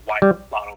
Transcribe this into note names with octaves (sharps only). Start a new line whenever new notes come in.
G3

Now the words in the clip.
white lotto